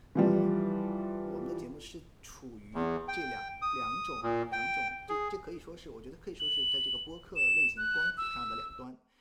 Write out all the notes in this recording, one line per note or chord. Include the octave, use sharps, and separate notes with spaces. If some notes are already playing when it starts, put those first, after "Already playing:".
E3 F3 G3
E2
G5
D#6
A#2
G5
G#4
F#7
E7
F#6
E6